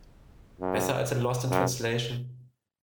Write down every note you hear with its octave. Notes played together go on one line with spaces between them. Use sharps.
F#2
F#2